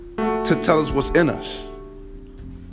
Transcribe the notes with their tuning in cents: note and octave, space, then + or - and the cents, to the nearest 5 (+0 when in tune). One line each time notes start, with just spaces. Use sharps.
A3 +0 F#4 +0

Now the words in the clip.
to tell us what's in us.